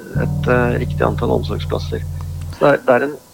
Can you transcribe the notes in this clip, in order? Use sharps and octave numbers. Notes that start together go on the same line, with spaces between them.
F1 D3 F#3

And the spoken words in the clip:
et eh, riktig antall omsorgsplasser. Så det er, det, er en,